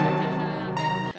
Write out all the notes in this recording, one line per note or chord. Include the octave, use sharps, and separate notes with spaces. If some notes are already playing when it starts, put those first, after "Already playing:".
Already playing: C3 D#3 F#3 A5
A#5